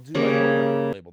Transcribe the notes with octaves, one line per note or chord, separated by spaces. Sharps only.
C#3 G3 A#3